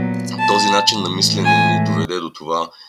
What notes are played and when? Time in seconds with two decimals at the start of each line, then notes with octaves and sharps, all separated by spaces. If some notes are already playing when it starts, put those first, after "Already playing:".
Already playing: A#2 F#3 B3
0.38 A5
0.91 A2 E3 G#3
1.45 G#5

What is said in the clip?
този начин на мислене ни доведе до това,